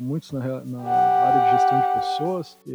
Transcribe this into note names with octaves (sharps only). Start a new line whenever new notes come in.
G4 F#5